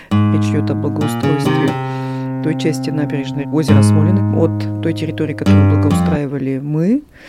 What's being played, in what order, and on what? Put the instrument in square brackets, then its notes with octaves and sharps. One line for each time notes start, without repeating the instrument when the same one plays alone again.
[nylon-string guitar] G#2
A#2
C#3
C3 D#3
C3
G#2
G2
F2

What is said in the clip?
Речь идет о благоустройстве той части набережной озера Смолины, от той территории, которую благоустраивали мы,